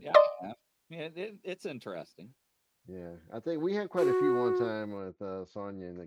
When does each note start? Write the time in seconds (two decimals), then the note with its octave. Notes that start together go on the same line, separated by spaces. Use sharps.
0.14 D5 D#5 C6 D6 D#6
3.99 F#4